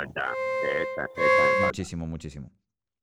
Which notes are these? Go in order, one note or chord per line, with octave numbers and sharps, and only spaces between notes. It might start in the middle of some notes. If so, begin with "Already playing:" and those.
C5
C5 C#5